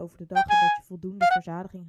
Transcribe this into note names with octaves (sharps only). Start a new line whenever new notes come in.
G5
G#5
F5
F#5